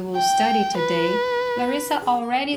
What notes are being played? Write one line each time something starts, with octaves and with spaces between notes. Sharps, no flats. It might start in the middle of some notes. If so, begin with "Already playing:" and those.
G5
B4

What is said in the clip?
will study today, Larissa already